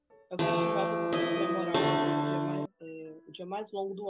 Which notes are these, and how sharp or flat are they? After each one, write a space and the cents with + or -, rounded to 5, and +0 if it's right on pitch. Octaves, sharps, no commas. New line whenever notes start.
F3 -45 A3 +0 G5 +10
E4 +0 D#5 +0
D3 +0 A3 +15 C6 +40